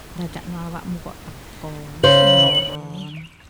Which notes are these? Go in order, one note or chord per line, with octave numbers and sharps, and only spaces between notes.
C#3 C5 F#7